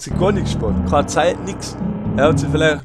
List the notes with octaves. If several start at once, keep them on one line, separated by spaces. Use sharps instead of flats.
D1 C#2 D#3 G3
E1 E2 F#3 G3
B1 G2 D4
F3 G#3
A#1 G#2 E3 A3
D#1 E2 D3 C#4